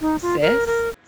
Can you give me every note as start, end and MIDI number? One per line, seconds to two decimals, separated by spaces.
0.01 0.16 63
0.22 0.36 65
0.42 0.64 70
0.66 0.89 70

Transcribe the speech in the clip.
cysts?